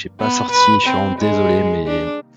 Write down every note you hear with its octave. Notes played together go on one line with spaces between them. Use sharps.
B3
B4
C4
G#3
D4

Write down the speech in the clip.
j'ai pas sorti. Je suis vraiment désolé, mais